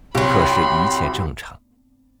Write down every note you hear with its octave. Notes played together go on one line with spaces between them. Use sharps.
C2 F#3 G4 B5 C6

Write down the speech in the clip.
可是一切正常。